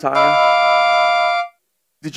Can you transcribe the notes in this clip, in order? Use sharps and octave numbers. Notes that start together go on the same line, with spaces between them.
D#5 F5 B5 D6 E6